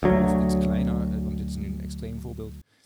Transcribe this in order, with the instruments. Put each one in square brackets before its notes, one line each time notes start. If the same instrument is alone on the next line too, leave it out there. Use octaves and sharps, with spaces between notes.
[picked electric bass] D2 F#3